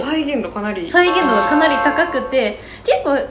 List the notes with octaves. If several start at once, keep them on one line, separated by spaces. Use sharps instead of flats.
F4 A4 C5 C#5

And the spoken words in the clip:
再現度かなり。再現度がかなり高くて結構、